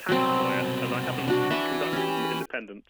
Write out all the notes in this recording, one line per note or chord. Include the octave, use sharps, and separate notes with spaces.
C2 B2 F#3 C4
D4 F#4
E3 E5 F#5
C#4 G4